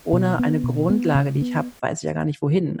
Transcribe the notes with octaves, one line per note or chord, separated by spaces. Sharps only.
B2
B3
B2
B3
C#3
B3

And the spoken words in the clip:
Ohne eine Grundlage, die ich habe, weiß ich ja gar nicht wohin.